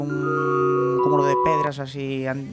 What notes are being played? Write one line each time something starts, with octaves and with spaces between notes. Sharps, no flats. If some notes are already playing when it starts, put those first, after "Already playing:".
Already playing: D#4
F#4 F6
A#4 D#6
C#6
F#4
D#6
F#4
B4 C#6
F#4
B5
F#4
B5
B4
B4 C#6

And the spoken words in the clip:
un cúmulo de pedras así